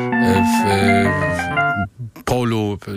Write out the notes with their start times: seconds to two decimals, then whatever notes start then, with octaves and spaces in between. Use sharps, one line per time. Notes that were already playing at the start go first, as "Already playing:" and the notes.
Already playing: B2
0.12 A#3 A5
0.36 A#3 A5
0.54 A5
0.59 F#3
0.71 G5
0.81 A#3
0.88 F5
1.05 D3 D#5
1.21 D#5
1.28 F2
1.39 G5
1.51 D3
1.57 F5